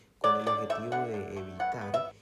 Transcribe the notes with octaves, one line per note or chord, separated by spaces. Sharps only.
F#3 D5
D3 D5
A3 E5
D3 F#5
D3
A3
B2 F#5
B3
E5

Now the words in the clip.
con el objetivo de evitar